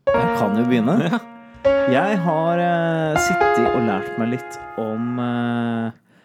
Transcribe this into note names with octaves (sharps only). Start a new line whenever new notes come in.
C#5
A#3 A#4
C#4 C#5
F4 F5
G#4 G#5
F4 F5